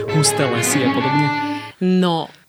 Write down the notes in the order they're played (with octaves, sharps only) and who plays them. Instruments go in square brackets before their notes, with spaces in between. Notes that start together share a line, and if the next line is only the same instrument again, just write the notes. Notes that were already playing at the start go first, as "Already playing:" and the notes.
Already playing: [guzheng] A2 G#3
[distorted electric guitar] A4
G#4
F#4
F4
B3
C#4
C#4
D4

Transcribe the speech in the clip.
husté lesy a podobne? No,